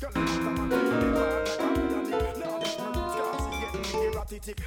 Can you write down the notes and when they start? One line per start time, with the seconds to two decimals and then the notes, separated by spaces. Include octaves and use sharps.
0.15 F2 E3 C4
0.71 A#3 C#4 F4 F#4 A#4 B4
0.91 A#2 C#3 A#3 D#4
1.13 D#4 A#4 C5
1.58 C4 C#4 E4 F#4 A#4
2.11 A4 B4 F5
2.45 E4
2.61 D#5
2.78 B3
2.96 F4
3.14 A4
3.33 C#4
3.52 D6
3.74 G3
3.94 A4